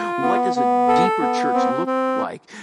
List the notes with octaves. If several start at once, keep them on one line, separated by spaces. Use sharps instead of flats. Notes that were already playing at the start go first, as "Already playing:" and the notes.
Already playing: F4
B3
B3
A4
B3
C4
C4